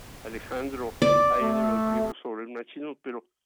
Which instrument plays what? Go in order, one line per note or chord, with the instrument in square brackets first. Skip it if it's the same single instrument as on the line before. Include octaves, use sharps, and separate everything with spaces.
[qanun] D5
[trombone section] A3